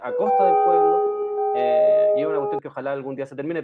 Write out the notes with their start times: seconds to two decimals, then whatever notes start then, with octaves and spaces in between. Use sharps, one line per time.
0.09 B4
0.26 G5
0.41 G#4
0.57 G5
0.73 G#4
0.89 G#4
1.06 G#4
1.22 G#4
1.38 G5
1.55 D#5
1.71 D#5
1.87 G#4
2.03 G#4
2.19 G#4
2.35 G#5